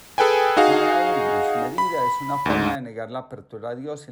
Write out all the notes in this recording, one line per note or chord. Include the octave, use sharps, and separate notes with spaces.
G#4 A4 B4 G5 G#5
D#4 F#4 G#4 F5
B5
D2 G#2